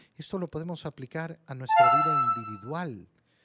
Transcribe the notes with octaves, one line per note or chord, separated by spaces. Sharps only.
A5
F5
E6